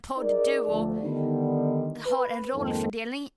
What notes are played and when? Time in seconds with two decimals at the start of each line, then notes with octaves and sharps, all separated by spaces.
0.17 D#4 G#4 A#4 D5
0.67 D2 F3 A3 D4
1.00 D3 D#3 G3 B3 D#4
2.06 B4
2.53 F2 G#2 D#3 A#3 C4 A4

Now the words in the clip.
poddduo har en rollfördelning